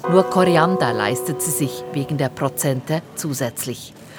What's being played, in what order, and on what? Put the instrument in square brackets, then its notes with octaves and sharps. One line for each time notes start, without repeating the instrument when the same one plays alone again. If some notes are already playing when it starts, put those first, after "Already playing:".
[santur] B3 F#4 B4 C5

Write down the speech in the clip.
Nur Koriander leistet sie sich wegen der Prozente zusätzlich.